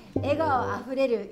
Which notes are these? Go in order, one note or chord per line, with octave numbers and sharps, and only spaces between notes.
G2 C4
G2
G2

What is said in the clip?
笑顔あふれる。